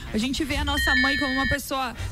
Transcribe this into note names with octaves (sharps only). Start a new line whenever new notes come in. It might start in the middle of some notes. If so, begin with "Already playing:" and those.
G7
A#6
A6
C#7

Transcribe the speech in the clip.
A gente vê a nossa mãe como uma pessoa